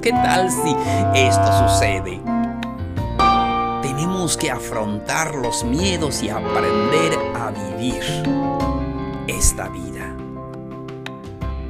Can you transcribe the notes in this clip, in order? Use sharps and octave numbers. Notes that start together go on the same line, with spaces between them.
B3
A4
G2
A#3
G5 D6
G#4 C#5 B5
D#3
C#4